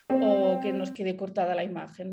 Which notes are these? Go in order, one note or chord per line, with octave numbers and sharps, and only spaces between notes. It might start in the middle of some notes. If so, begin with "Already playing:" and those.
C4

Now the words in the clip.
o que nos quede cortada la imagen.